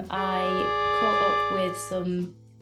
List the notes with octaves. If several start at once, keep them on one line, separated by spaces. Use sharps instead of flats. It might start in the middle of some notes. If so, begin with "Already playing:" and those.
G#4 D5